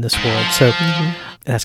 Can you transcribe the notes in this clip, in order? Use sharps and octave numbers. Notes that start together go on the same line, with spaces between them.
G#2
F#2
F3
F3